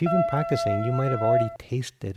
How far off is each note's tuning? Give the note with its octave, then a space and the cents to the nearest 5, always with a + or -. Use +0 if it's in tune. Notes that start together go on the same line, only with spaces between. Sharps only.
E5 +35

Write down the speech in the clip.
you've been practicing, you might have already tasted